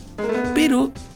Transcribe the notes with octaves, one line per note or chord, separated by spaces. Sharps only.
G#3
A#3
A3
B3